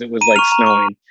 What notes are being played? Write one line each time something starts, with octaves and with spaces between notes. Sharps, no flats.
A#5 D#7
C#6 F6 F7
A#5
C#6 F6